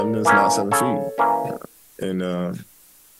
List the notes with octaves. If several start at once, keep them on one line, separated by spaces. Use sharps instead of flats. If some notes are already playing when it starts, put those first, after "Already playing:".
Already playing: A#4 D5
E3 A#3 C#4
C#3 A4 C#5
E3 A#3 C#4